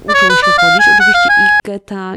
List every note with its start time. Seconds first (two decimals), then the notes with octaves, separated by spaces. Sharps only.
0.09 D5
0.14 C#5
0.30 B4
0.43 D5
0.58 F5
0.80 G#5
1.00 F#5
1.14 F5
1.29 G#5